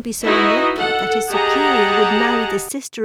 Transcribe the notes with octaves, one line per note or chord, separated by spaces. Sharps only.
D#4 E4 F#4 B4 D#5
A4 F#5
G4 G#4 D#5 F#5 A5 A#5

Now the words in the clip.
be so unlucky that his superior would marry the sister